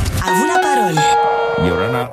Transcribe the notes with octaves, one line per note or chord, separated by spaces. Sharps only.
F#4 A#5
F#5
G#5
A#4 G#5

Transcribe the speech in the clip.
À vous la parole. Yorana.